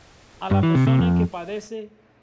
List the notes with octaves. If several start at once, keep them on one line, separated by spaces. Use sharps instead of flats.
G2
E3
C3
C3
F2